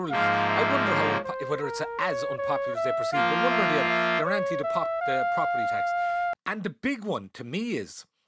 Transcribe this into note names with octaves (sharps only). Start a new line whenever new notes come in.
G#2 F3 A#3 F5
E5
C#5
C5
A#4
C#5
C#5
E5
F3 A#3 F4 F5
E5
E5
C#5
E5
F5